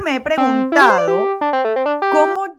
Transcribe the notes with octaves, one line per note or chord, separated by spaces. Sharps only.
C4
E4
G4
C5
D5
G4
D4
C4
A3
C4
D4
G4